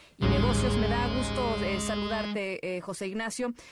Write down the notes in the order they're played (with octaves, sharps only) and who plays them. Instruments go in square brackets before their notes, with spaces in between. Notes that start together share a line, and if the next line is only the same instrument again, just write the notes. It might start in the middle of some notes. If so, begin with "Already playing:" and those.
[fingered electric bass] D1 A1 [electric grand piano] G#2 C#3 G3 [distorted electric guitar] G#3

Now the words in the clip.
y Negocios. Me da gusto eh, saludarte, eh, José Ignacio,